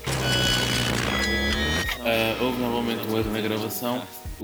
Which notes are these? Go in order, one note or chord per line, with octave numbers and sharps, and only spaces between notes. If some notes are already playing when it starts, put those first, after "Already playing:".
F#6 G#6
G#6 B6
A#6
G2 G#3